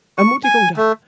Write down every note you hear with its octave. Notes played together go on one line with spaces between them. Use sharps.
C#6
G#5
A3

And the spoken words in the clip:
Ermutigung da.